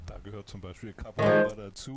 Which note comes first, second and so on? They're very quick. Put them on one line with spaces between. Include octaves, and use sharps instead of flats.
D#3 G#3 F3